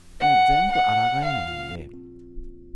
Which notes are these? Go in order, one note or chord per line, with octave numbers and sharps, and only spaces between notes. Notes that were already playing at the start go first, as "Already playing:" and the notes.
F#5
F#5
F5